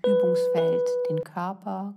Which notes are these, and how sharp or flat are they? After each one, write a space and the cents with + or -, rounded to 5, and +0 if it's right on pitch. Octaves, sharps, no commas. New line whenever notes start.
B4 +10
B4 -5